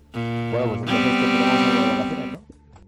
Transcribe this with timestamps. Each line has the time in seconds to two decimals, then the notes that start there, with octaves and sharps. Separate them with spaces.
0.14 A#2
0.86 G3 B3 C4